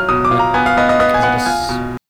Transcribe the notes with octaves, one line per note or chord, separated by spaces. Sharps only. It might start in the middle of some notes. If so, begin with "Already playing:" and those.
Already playing: F#3 F4 F6
B2 D#6
D6
F4
A#5
B3 G#5
F5
B3 D#5
D#5
B3 D#5
G#5
B3 F#5
F4 G#5
B2